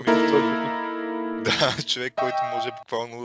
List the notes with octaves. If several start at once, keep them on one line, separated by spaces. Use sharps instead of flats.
A#3 D#4 E4 A4 A#4 A#5
D#5 E5 G5 C#6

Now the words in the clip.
ми като... Да, човек, който може буквално